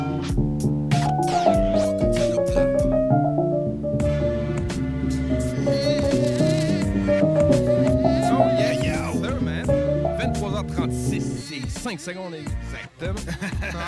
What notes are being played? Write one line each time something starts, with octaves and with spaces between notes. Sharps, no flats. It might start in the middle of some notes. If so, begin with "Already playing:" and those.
Already playing: C#3 F#5
F3
D2
D2
D3 F5
F#5
F3 F#5
F5
G2 E5
G2 D#5
A#2 D#5
D5
F3
C#5
C2 C#5
D5
C2
D#5
D3 F5
E5
F3 E5
D5
D2
D5
D2
D5
A#2 D5
F3
C2
C2
B2 D#5
C#2
C#5
C#2 D5
C#5
B2
D5
D#3 D#5
G2
G2
D5
D#3 D#5
D5
B2 C#5
D5
C2
D#5
C2 E5
F5
B2
E5
C#3 D#5
E3
E2
E2
D3 C#5
D5
F3
E5
D#2 F5
D#2
B2
C#2